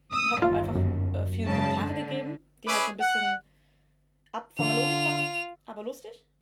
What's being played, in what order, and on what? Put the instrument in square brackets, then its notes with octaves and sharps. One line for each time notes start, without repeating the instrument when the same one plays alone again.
[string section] D#6 E6
[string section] G1 D#2 [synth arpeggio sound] F4
[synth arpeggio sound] F#2
[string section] G#2 C#3 A5
D3
[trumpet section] C#4 G#4 B4 E5 B5 D6
F#5
[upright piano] D3 [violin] F4 F7